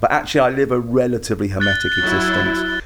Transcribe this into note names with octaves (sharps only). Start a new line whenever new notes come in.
F#6 A6 G7
F#3 E4